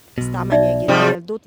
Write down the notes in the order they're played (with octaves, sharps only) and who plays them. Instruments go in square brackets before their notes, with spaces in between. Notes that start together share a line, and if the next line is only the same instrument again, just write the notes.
[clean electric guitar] B1 B2
[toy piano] D#4 D5 E5
[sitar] G#2 F3 G3 [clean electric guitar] C3